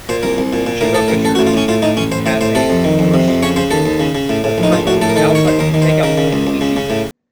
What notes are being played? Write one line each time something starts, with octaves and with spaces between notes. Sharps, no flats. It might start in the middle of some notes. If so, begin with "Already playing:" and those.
A#2 C5
C2 A#4
C2
A#2
A#2
A2 A#4
A2 A4
A1 A#4
A1 A4
F#4
A2
F4
A2 C#4
A2 F4
A2 D#4
A1 C#4
A1 C5
A2 C5
A2 C5
C3 A4
F2
D#3
F2
C3
F2
C#3 C#5
C#3 C5
D#2 A4
D#2
C#3
C#3
A2
A2
A#1
D#4
A#1 F4
A2 F#4
A2 A4
A#4
D#3 A4
D#3 C#5
D#2 C5
D#2 A#4
D#3
C5
D#3
C#3 A#4
C#3
C#2
C#2
C#3
C#3
A2